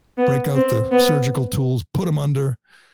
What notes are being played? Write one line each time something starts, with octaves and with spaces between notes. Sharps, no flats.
B3
C4
B3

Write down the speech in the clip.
break out the surgical tools, put them under,